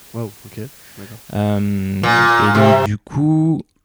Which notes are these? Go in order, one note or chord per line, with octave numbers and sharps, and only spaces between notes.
A#2
C3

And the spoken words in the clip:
Waouh, ok. Euh, et donc du coup,